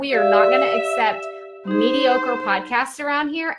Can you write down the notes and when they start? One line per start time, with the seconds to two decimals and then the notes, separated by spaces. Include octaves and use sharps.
0.12 G4 D5 E5 F5
1.68 D#4 G#4 C5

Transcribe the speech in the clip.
We are not going to accept mediocre podcasts around here.